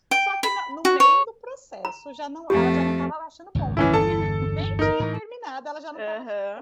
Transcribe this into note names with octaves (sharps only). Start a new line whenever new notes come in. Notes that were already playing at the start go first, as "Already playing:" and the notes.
G5
B5
F#4
C#5
A#5
F2 A3 G4
G#1 C#2 F#2
E3 C#4 E4
G1 E2 D3 A4 A5
D#4 A#4
A2 E3